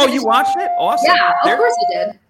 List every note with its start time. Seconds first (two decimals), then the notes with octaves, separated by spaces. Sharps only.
0.23 G5
0.57 F5
1.93 D#5